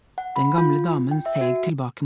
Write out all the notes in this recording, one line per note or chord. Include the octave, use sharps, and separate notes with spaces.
F#5
B5
F4
G5
E5
F#4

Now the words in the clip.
Den gamle damen seg tilbake